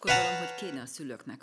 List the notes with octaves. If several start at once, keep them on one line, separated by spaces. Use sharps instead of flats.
B4 C#5 F5 F#5 A5 A#5